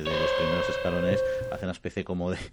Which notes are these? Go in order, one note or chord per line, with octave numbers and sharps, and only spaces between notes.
C5 C#5